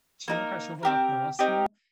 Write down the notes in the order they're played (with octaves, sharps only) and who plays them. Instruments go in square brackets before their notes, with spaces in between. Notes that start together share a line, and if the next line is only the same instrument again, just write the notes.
[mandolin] A#3 D#4 A#4
C4 G4 A#4
C4 D#4 G4 A#4